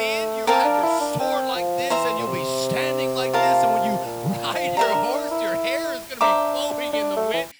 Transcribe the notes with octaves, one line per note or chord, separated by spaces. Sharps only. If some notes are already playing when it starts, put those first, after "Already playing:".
Already playing: A3
C4 A#4 F5 A5
D4
E4
D4
C4
F3
E3 C5 E5 A#5
A#2
C3
F4 A#4 F5 A5
A#2
A#2
F3
G3 A#4 E5 A#5
D4
D4
E4
D4 C5 E5 A#5 D6
D4
A3
E3